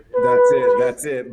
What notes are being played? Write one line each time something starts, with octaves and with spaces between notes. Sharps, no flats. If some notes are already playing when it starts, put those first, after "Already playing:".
B4
B4